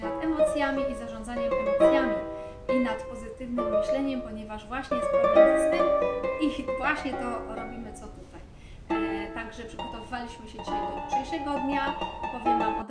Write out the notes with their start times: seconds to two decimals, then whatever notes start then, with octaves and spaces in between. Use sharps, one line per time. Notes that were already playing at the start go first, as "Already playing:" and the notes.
0.02 E4 G#4 B4 C#5
0.39 D#5
0.47 D5
0.77 C#5
1.36 C#5
1.51 C5
1.66 C#5
1.80 E4 G4 B4 D#5
2.69 C5
3.57 F4 A4 D5
3.73 D#5
3.87 D#5
4.91 D5
5.02 C#5
5.13 C#5
5.24 D5
5.35 C#4 E4 G4 D#5
5.72 C#5
5.79 D5
6.02 B4
6.23 C5
6.68 C5
6.84 F5
6.98 F#5
7.12 C#4 F#4 B4 G5
7.57 F#5
8.90 E4 A4 A5
9.79 A#5
10.59 A#5
10.67 D4 F4 G#4 B5
10.83 A#5
10.97 A5
11.12 G#5
11.56 A5
11.72 A5
11.87 A#5
12.01 A#5
12.23 A5
12.45 E4 A4 G#5
12.60 A5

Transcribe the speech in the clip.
nad emocjami i zarządzaniem emocjami i nad pozytywnym myśleniem, ponieważ właśnie jest problem ze snem i właśnie to robimy co tutaj. E, także przygotowywaliśmy się dzisiaj do jutrzejszego dnia. Powiem Wam od